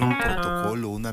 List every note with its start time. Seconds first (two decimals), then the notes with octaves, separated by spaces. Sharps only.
0.02 B2
0.11 C#4
0.20 A#3
0.28 F#3
0.37 F3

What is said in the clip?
un protocolo, una